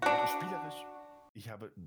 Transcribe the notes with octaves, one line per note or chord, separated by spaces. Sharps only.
D4 F#4